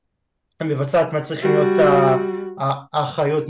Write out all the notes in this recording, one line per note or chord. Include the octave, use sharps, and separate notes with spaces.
G3 F#4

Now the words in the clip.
המבצעת מה צריכים להיות האחריות.